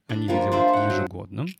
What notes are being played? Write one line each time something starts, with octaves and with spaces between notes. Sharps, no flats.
D4
F3 G3 A#3 F4
D4 C5 E5
F#5 G5
F#3